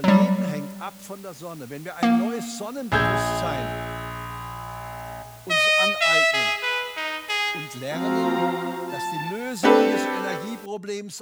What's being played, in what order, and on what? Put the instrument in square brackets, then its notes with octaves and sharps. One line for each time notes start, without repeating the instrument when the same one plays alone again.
[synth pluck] F#3 G3
A#3
[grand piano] A#1 G#4 E6 G6 G#6
[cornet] D#5
E5
G#4
B4
D#4
G#4
[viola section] F3 C4 F#4 F5 A#5
A5
[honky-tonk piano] A3 C4 D4 G4 A4 B4